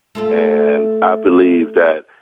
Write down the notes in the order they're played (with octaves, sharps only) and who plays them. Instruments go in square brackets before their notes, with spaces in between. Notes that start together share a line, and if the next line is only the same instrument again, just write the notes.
[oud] A3 F4 A4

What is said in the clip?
And I believe that